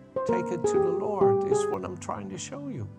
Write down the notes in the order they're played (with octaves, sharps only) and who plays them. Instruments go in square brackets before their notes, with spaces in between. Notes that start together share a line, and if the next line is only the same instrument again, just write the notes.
[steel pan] C5
A#3 A#4
G#4
G4
G3 G4
G#4